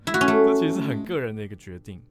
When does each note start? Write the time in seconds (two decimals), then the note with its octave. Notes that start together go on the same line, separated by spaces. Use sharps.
0.07 E4
0.14 F#4
0.21 C#4
0.28 A3